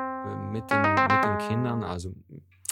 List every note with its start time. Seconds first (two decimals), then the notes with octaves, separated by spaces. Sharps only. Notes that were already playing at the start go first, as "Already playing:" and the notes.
Already playing: C4
0.71 C#4
0.84 D#4
0.97 C4
1.10 C4
1.23 G#3